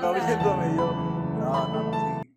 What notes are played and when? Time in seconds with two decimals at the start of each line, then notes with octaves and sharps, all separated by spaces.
0.02 A3 F#5
0.21 E2
0.40 F#1 A5
0.60 E2
0.78 F#1 B5
0.97 E3
1.17 F#1
1.35 A3
1.54 A3 B5
1.73 A3
1.93 A3 A5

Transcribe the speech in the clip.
no viéndome yo. No, no, no, sí.